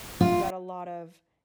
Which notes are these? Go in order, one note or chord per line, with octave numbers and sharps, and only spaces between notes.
F4